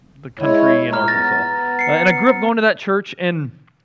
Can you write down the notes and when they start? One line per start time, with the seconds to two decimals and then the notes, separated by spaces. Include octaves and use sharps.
0.39 G#3 E4 C#5
0.93 A#2 A#5 F6
1.08 B3 A6 A#6
1.79 C7 C#7